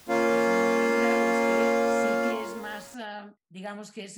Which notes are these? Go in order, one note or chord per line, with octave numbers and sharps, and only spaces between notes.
A#3 C#4 F4 F5